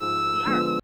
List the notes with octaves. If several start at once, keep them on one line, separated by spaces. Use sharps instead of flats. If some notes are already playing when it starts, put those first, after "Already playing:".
Already playing: G#2 F3 G#3 E6
D3 F3 G#3 B3